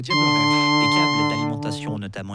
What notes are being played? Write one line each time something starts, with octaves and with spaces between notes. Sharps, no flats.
D3 C6